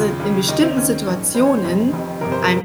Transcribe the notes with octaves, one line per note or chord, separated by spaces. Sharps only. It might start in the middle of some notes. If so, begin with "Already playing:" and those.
Already playing: D#2 C#3 F4
D#2 C#3
D#2 D#3 D#4
C4
D#2 D#3 C#4
A#1 G#2 D#3
A#1 G#2 D#3 C5
C#5
C5
F1 F2 C3 D#3
F1 F2 C3 D#3
G1 F2 C3 A#4
C5
A#4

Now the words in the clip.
in bestimmten Situationen einem